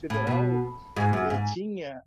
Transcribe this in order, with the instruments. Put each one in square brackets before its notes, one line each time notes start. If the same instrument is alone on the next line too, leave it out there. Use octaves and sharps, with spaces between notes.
[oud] A2
B2
G#2
F#2
G#2